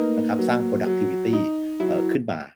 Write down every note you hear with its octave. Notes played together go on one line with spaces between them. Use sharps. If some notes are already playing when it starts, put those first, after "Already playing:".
Already playing: A3 A#3 D#4 A#4 B4
F#3
F#3
D#4
F#3 E4 E5
A#4